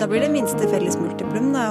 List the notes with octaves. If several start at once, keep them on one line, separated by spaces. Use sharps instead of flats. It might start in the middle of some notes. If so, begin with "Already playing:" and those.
Already playing: G#2 D#3 A#3
G#2 D#5
A#4
D#3 A#3
G#4
G#2
D#3 A#3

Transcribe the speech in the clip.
Da blir det minste felles multiplum, da?